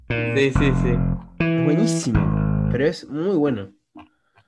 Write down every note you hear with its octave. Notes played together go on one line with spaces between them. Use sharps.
A#2
F1
E3
G#1